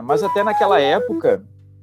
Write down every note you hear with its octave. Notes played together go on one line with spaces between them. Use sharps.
A4
B5
B5
G#5
G#4
G5
B4
E4
B4